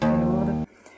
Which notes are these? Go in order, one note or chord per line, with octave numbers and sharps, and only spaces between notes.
D#2